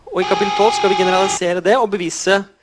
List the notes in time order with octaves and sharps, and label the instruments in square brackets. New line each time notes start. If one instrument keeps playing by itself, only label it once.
[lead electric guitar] G4 G#4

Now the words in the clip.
Og i kapittel 12 skal vi generalisere det og bevise